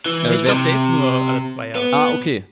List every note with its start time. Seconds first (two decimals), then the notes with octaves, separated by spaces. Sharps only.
0.06 E3
0.47 C3
1.75 B3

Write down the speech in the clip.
Äh, nee, ich glaube, der ist nur alle zwei Jahre. Ah, okay.